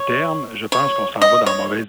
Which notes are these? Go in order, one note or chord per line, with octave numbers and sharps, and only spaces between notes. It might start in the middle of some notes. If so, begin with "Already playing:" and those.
Already playing: C#5
C#5
D#5
C#5